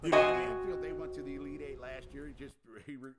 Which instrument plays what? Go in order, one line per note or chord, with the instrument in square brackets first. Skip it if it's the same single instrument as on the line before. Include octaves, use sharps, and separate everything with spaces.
[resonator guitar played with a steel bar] C4 F#4 D#5 G#5